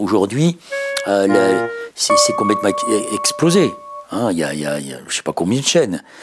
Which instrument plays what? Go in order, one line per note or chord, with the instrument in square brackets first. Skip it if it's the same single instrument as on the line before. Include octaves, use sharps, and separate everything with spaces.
[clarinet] C#5
[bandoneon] A#2 F4 [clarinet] A#4
[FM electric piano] D5 C#6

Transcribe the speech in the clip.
Aujourd'hui, euh, c'est complètement explosé. Hein. il, y a, je ne sais pas combien de chaînes.